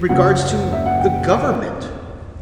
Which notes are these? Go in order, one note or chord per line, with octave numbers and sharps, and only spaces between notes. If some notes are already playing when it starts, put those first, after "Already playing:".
F#1 F#2 C#3 F#5
E5
F#5
G5